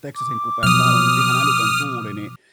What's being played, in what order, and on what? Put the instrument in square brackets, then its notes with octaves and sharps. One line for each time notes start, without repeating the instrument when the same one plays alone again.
[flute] D6
[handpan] B2 F3 F#3 [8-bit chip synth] D#6 F6